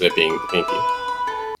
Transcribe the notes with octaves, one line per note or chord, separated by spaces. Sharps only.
B4
D6
E5
B4
B4
B5
A4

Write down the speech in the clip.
of it being the pinky.